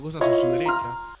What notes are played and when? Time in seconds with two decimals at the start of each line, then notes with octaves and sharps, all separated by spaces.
0.21 E4 F4 C#5 D#5
0.66 A#5 C6 F6